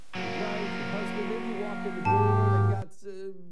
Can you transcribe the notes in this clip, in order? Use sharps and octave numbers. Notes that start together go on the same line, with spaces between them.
F#3 A#3
G#2 G4 A5